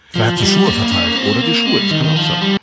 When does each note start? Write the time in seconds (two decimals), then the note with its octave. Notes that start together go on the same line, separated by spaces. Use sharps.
0.16 F3
0.37 F3
0.40 G3
0.65 A#3
0.91 C#4
1.06 A#3
1.16 C4
1.41 A#3
1.66 G#3
1.79 G3
1.91 D#3
2.04 D#3
2.16 F3
2.41 G3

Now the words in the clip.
Vielleicht hat sie Schuhe verteilt. Oder die Schuhe, das kann auch sein.